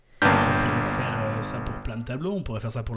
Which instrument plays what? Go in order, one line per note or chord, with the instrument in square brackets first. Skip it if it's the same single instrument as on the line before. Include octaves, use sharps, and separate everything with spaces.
[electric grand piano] G1 A5 G6 [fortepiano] G2 A#3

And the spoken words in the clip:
Donc on pourrait faire euh, ça pour plein de tableaux, on pourrait faire ça pour